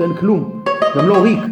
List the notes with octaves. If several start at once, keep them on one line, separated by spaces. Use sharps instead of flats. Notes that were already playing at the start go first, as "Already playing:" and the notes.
C5
C#5
D#5
D#5
C#5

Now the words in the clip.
אין כלום. גם לא ריק,